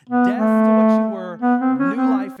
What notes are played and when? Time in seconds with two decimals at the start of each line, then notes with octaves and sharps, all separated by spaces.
0.09 B3
0.35 A3
1.42 B3
1.60 C4
1.79 C#4
1.96 C4